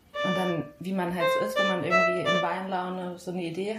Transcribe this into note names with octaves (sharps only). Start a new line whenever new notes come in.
D5
C5
D5
E5
D5